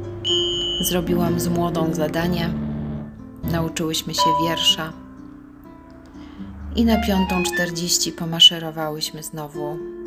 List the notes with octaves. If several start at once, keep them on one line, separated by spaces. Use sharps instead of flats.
F#7 G7
A#1 A3 C#4
D1 A#2 B3
F3 C4
F1 D2
D#2 B2 D3 E3
D5 B5 G7
F5
A#5
G#5
A6